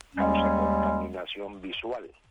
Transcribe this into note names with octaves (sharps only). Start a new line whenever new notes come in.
D#2 G3 G#3 C#4